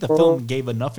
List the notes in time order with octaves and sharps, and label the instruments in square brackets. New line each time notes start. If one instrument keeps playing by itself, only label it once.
[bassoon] D#3
E3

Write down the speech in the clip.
the film gave enough